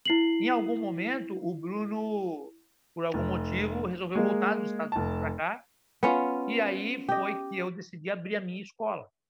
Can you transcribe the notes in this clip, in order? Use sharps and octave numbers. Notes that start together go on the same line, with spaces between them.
E4 C7 F#7
F1
G#3 A#3 G#4
F1 A5
B3 C#4 F4
G4 D#5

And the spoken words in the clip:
em algum momento, o Bruno por algum motivo, resolveu voltar dos Estados Unidos para cá. E aí foi que eu decidi abrir a minha escola.